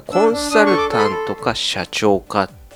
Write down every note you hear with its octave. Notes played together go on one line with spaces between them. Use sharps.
D4 E6
D4
D4 D#6
A4 C#6
D6
A4
B5
C6
A4